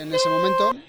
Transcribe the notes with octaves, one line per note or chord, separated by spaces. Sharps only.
C5